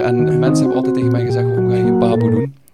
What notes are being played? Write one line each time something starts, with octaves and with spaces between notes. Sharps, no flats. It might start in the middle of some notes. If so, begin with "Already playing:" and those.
Already playing: F#4
D#3
C4 D#4
F#4
C4
F#4
A#2 F#4
F#4
A#2 G4
F#3 F#4
A#3
A#2 A4
A#4
A4
A#4